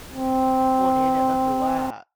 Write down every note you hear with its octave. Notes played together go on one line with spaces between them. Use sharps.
C4